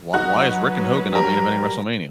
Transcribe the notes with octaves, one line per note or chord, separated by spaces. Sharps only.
F#3 D#4 F#4 B4 F#6
G3 A#4